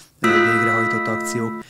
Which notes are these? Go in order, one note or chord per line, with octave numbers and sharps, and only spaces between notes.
A3 F4 E6 B6